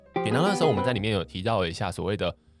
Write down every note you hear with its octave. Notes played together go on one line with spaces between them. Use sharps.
F3 G4
B3 G#4
B3 G4
C3 G#4
C4 B4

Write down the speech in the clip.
然后那时候我们在里面有提到一下所谓的